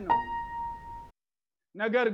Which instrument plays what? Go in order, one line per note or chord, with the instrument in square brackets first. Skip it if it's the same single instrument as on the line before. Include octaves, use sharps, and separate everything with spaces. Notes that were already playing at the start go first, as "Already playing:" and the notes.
[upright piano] A#5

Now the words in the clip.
ነው ነገር